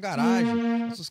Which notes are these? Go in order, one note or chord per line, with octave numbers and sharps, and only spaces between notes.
A#3